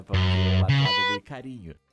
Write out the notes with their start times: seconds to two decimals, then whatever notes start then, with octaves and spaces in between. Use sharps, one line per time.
0.14 F#2
0.69 C#3
0.85 B4